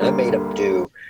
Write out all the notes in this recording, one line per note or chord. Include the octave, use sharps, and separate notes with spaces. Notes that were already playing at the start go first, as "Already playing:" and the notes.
Already playing: D2 D3 G3 A#3
D2